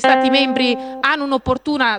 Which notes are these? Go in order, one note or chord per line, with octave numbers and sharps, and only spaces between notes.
C4